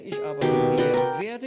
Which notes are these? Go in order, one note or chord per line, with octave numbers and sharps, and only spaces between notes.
G#4
B2 D#3 G4 G5
F#4 B4 D5 G5
A#4 G5